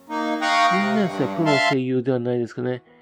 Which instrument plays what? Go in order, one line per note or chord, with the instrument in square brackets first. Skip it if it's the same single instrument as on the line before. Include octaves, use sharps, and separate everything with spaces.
[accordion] A#3 D#4
F5 G5 A#5 C#6 D#6 F#6
C3
G2
E5 F5 A5 C6